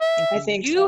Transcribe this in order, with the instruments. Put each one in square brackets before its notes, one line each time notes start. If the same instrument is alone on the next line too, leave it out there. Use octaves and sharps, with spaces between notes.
[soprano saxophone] E5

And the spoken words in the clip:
If I think you so.